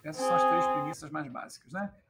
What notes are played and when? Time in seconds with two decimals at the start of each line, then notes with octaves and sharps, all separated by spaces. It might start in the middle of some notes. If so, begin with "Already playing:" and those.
0.16 C4 G#4